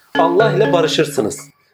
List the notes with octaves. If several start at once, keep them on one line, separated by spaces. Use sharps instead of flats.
C#4 A4
D3 B4
C#4 C#5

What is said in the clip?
Allah ile barışırsınız.